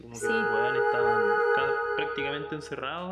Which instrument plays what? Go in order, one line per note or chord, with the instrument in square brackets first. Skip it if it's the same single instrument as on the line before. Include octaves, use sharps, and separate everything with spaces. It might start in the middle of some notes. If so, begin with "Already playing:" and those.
[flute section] G#4 A#4 F#6